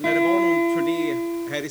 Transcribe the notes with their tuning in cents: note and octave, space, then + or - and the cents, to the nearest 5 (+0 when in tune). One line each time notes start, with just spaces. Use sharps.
E4 +45